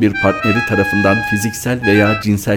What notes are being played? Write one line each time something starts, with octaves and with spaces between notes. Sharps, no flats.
G5
D#5
E5
G#5
G#5
G#5
G5
E5